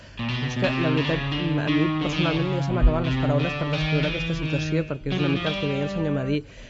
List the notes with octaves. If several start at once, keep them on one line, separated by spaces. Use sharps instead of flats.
A#2
B2
B2
C3
C#3
D3
C#3
D3
D#3
D3
D#3
D3
C#3
B2
C3
D3
D#3
F3
E3
D#3
F#3
F3
E3
F3
G3